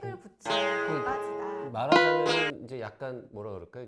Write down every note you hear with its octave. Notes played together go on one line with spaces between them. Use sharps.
A2 G#3
F4 B4
G#3 A#3